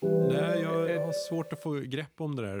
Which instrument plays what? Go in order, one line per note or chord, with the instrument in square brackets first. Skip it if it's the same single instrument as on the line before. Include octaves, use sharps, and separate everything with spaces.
[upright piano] E3 G3 [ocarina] B4
[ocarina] C5
D5
C5
B4
C5
D5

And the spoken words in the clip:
Nej, jag Ed- har svårt att få grepp om det där.